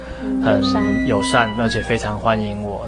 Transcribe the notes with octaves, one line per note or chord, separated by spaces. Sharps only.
C4
D#6
B6
B5
G#6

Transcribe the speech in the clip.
很很友善，而且非常欢迎我。